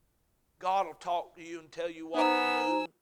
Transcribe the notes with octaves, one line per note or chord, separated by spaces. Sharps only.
B3 D#4 C5 G#5 A#5 E6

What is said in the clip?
God will talk to you and tell you what to do.